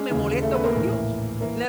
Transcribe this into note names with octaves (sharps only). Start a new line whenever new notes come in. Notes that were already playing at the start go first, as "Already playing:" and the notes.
Already playing: G#3 G#4
D#2 C#3 E3
A3 A4
B3 B4
A#3 A#4
A#1 A2 E3
E3 A#3 A#4